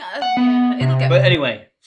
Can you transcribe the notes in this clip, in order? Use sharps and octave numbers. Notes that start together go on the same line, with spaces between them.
F#5
B3
C3